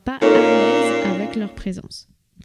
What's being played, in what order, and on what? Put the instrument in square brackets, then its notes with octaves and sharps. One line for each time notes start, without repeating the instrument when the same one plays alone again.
[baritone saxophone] A#2 [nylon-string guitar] C#4 D#4 C#5 [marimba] A4